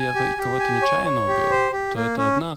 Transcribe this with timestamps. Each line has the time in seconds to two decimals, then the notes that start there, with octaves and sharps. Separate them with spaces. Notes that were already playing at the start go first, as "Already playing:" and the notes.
Already playing: G#5
0.15 G4
0.38 G4
0.60 G#5
0.82 C#5
1.05 C#5
1.28 G4
1.51 C5
1.72 G4
1.95 A#3
2.18 C#4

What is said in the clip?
я кого-то нечаянно убил, то это одна